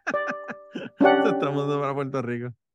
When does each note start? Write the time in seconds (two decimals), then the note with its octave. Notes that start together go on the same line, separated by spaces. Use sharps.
0.14 D5
1.01 C#4 D4 G4 F#5